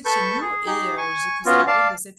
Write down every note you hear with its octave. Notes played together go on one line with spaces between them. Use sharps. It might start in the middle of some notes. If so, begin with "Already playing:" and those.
A4 B4 A5 C#6 G6
G#4
D#4 G4 G#4
G#5 C#6
B3 C#4 F4 F#4
D5 F5 A5